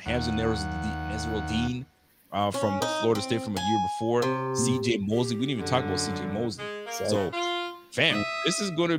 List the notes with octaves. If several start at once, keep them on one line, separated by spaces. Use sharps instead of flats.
D#2 F#5
C#4
D#4
C4
G#5
C3
G4
F#2 D3
G3
G#3
A#3
C#3
F4
E5 D#6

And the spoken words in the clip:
Hamsah Nasirildeen uh, from the Florida State from a year before. C.J. Mosley. We didn't even talk about C.J. Mosley. So, fam, this is going to